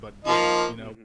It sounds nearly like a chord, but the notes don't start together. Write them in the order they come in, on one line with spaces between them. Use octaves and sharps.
D#4 F3 A#3